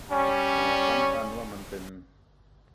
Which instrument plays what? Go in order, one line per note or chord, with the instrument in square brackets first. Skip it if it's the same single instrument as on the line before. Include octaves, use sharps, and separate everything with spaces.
[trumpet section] G3 C#4